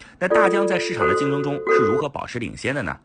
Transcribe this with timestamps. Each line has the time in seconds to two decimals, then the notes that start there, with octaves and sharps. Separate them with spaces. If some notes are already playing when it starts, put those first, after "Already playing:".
0.30 F4 A4 D5
0.99 F#4 A4 C5
1.67 F#4 A4 C5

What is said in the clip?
那大疆在市场的竞争中是如何保持领先的呢？